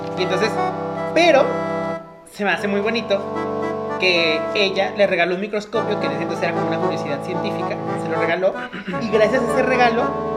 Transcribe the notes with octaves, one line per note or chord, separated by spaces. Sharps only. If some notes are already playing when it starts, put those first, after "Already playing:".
Already playing: G2 E3 G3
E5
D5
E4 E5
F#4 F#5
E4 E5
E4 E5
G2 D3 A3
E4 E5
E4 E5
D4 D5
E4 E5
A2 E3 G3 D4 D5
C#4 C#5
G4
A4
G3 G4
G3 G4
F#3 F#4
C#4
D4
F#3 F#4
G3 G4
A3 A4
B3 B4
E2 D3 A3 C#4 C#5
D4 D5
C#4 C#5
D5
C#4 C#5
B3 B4
C#4 C#5